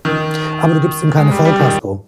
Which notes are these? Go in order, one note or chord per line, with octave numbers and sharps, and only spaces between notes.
D#3
G#3
G3
G3
D#3